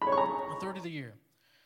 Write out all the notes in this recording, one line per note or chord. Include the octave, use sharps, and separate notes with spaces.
B5
C#5
C#6
A#5